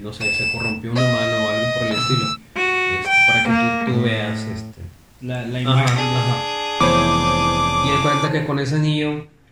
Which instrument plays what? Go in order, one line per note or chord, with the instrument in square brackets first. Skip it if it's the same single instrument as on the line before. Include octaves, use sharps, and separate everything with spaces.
[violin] E7
D#5
E6
[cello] F#4
G5
A#3
A2
[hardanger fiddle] D4 G#4
[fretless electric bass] F1 E3 B3 [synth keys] E4 C5 C#5 [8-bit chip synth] D6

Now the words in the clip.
no sé, se corrompió una mano o algo por el estilo. Este, para que tú, tú veas este La, la Ajá, imagen. de- ajá. Y de cuenta que con ese anillo